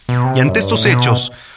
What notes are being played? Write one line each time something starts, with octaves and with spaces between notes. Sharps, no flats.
B2
C3
F#2
G2
A2
B2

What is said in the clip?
Y ante estos hechos,